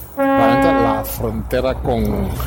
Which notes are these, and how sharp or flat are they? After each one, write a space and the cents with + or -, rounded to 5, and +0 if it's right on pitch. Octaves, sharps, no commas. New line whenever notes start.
C#4 -30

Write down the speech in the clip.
realmente la frontera con,